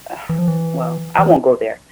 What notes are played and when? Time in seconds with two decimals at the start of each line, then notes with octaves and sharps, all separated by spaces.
0.29 E3
0.39 F3
0.48 E3
1.19 E3